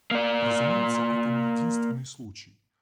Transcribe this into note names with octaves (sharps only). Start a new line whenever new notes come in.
A#3 D5